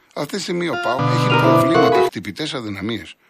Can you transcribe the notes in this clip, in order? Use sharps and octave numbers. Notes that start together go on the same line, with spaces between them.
F4
B2 D3
A#3 G4 A#4 F6 D#7 F7
E4 C5 D6
C3 A4 A#4 F5 F#5 C#6
F#4 G#4 B5